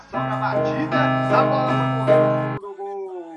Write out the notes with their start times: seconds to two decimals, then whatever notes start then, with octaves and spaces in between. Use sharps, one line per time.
0.14 C3
0.52 D#3 G#3
0.92 C3
1.30 D#3 G#3
1.68 C3
2.07 D#3 G#3